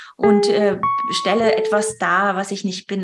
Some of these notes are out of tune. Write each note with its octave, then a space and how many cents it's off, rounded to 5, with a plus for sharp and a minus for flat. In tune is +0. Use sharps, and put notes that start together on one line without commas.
G#4 -30
C#6 +5
A4 -10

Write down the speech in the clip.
und äh, stelle etwas dar, was ich nicht bin.